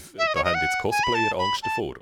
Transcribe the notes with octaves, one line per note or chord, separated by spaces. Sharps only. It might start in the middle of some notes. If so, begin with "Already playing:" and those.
E5
D#5
C#5
D#5
F#5
G#5
B5
A5
B5
A5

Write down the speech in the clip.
da haben jetzt Cosplayer Angst davor.